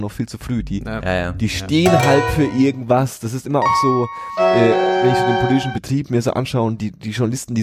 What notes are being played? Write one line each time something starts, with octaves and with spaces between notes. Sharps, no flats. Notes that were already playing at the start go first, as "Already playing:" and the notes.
G1
F#2
A2 F#4 E5
A#4 B4
A#5 C#6
F#3 E5
G5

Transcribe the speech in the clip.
noch viel zu früh. Die Ja, ja. die stehen halt für irgendwas. Das ist immer auch so, äh, wenn ich so den politischen Betrieb mir so anschaue, und die, die Journalisten, die